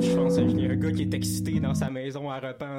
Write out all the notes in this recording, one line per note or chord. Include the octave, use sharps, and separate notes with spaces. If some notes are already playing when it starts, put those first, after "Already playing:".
Already playing: F3 A#3 C#4 F#4 B4
G#2 F#3 B3 D#4
F2 D#3 G#3